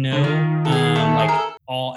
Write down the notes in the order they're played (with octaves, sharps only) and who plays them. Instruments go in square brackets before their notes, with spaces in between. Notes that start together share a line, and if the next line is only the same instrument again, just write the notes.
[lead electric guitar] D3
[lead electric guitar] D#3 [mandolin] F4
[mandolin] A4
G#4
A3 A4
G#4
A#4
A4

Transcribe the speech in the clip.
know, um, like all